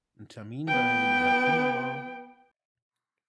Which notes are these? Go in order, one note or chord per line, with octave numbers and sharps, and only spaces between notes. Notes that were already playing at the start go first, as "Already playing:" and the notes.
B3 G5